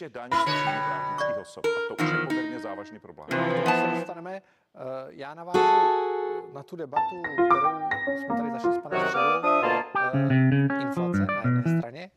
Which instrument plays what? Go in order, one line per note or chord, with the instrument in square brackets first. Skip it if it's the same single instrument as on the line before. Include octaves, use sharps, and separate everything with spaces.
[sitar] A#3 E4 [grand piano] B5
[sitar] B2 D3 C#5
[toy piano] G5
D5 C#6
[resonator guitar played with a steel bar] A#4
E2 D#3 F3
D#4
[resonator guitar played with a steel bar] C3 [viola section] E3 F3
[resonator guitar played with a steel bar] B3 A5
[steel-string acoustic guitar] F#4 G#4 A4
[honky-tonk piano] A5
A#6
F4
D6
G5
A#6
C#4
A#3
F4
[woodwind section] F#2 C3 D#3 F#3 F#4
A#3 B3 D5 D6 D#6 F6
F3 D4 E5 D#6
D2 B2 A#3 F4 A5
[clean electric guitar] G4
C#3
C3
C#3
C#4
F3
G2
D5
B2
E3